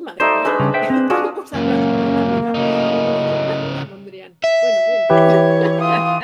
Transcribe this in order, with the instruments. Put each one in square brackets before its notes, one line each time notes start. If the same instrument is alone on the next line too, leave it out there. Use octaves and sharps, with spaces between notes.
[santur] A3 D#4 D5 [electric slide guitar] C5
[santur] G#3 D4 B4
[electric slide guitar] C#3 G3 C#4
C5 E5 G5
C4 C5
[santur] D4 F4 G#4 [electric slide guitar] F#4
[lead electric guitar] C#2 F#2 [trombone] A#3 [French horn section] C#4
[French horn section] F#2 A2 D#5 [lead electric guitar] C#3 D#4
[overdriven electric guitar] E5
[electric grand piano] E3 G4 B4 [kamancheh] C#5
[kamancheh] F4 D#6